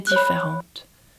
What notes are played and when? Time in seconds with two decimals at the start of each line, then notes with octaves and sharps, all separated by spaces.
0.07 F#6
0.12 C#5
0.16 B5